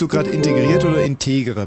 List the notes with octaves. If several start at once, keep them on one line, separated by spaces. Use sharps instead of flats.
G3 C5
D4 A4
D2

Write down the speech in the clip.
du gerade integriert oder integrer